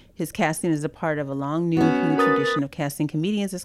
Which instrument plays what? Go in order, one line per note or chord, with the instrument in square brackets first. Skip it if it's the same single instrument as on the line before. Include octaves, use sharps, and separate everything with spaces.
[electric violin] B3 [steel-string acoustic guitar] C#4 F#4
[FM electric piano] A#4 D#6 A6 [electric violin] B4